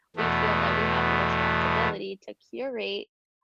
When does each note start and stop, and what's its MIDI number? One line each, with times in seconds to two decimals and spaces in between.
0.16 1.88 40
0.16 1.88 47
0.16 1.88 57